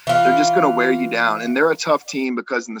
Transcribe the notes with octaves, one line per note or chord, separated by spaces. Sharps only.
E3 F4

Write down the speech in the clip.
They're just going to wear you down, and they're a tough team because in the